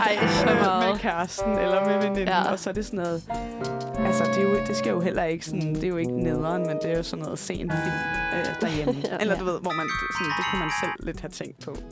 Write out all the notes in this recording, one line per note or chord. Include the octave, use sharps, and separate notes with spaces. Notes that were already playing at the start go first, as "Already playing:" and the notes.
D2 G2 E3 F3 G3 B3
G3
A#3 F5 A#5
C3 G4 F6
G2 C3 A3 C#5
D#3
B2
D#4 G#4 A#4 D#5
E2 D#3 B4 G#5
D#6 E6 A6 B6 D7
C#6 D#6 E6 G6 B6 C#7
A#5 C6 G6 B6 D#7 F7
G#5 A#5 B5 C#6 A6 A#6
A5 E6 C7 C#7 F7 F#7
G#5 G#6 A#6 D7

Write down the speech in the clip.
Ej, så øh, meget. med kæresten eller med veninden, ja. og så er det sådan noget... altså, det, er jo, det skal jo heller ikke sådan, det er jo ikke nederen, men det er jo sådan noget at se en film øh, derhjemme. Ja. Eller Ja. du ved, hvor man, sådan, det kunne man selv lidt have tænkt på.